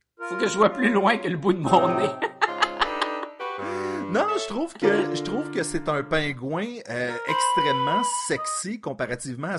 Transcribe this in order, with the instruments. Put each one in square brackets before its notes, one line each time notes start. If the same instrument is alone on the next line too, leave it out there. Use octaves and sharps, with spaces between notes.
[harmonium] F4 A#4
F#3 F4
A2 C3 F#3 C4 D#4
[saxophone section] G#2 C#3 F4
D4 D#4 G4 A4 B4
F#4 G4 B4
G2
A4 C#5 E5
[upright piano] D3 F4 A4 A#4 D5
[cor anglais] A#4
[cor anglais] C5 [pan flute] B5
[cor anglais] B4
D#5